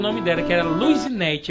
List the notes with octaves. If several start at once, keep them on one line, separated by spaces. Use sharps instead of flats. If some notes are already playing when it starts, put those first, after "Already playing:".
Already playing: B2 F#3
E4
D4
E4
D4 F#4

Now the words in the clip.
nome dela, que era Luzinete.